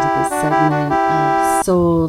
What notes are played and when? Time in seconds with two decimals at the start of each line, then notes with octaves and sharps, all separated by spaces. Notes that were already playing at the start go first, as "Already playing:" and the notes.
Already playing: E4 G4
0.31 D4 F#4
0.50 E4 G4
0.70 D4 F#4
0.90 E4 G4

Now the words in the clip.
to this segment of Soul,